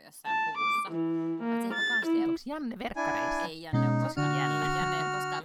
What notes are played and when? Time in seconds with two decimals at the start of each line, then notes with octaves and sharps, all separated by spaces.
0.25 A5
0.57 D6
0.90 E3
1.42 A#3
1.73 A6
2.06 E4
2.96 D4 E4 G#5
3.73 B2 G#3 C#4 D#4
4.17 D3 D4 F#4 F6